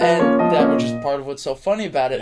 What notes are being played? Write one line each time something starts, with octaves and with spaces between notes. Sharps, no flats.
F3 B4
A#3 C#4 F4 C#5
F3 D#5
A#3 C#4 F4
A#2